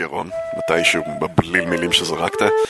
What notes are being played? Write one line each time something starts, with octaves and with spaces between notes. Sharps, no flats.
E5
D5
C5
A4
G4
A4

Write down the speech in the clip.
ירון, מתישהו בבליל מילים שזרקת,